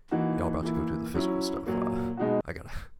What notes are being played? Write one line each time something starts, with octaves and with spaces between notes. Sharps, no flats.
E3 A#3 D#4 F#4
E3 A#3 E4
F#3 C#4 E4
A#2 F#3 A#3
B2 G#3 D#4 F#4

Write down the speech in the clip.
"Y'all about to go do the physical stuff. Uh, I gotta,